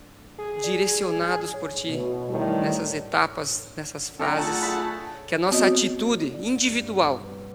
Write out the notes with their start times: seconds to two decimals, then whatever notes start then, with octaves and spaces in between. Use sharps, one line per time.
0.39 G#4
1.89 B2
2.29 A2 D#3 E3 G3
4.19 D4 A4 D5 G5 A#5
4.35 A3 F4 G#4 F#5 A5
4.63 F4 B5
5.50 B3 C4 F#4 C#5 D#5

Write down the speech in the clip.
direcionados por ti nessas etapas, nessas fases, que a nossa atitude individual